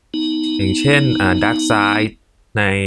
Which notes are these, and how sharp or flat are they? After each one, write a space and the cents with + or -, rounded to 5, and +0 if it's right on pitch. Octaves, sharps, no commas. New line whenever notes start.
B3 +0 D#4 +15